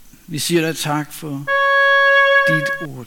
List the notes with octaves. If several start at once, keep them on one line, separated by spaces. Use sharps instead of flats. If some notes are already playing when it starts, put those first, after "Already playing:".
C#5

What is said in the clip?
vi siger dig tak for dit ord